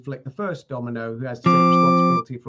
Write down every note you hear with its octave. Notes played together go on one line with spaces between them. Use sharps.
F3 C4 D6